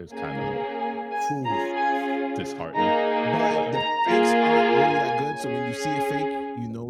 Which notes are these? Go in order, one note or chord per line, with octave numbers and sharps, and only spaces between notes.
A#3 C#4 G#4 G#5
G#5
G#5
C#4 F4 G#4 A#5
G#5
A#3 D#4 G#4 A#5
G#5
A#5
A#3 F4 G#4
G#5
C#4 G#4